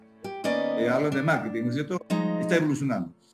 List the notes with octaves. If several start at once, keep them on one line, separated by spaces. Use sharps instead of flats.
G4
D#2 A#3 B3 C#4 D5 D#5
D4
F3 G#3 D#4 A#5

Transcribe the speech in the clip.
eh, hablan de marketing, ¿no es cierto? Está evolucionando.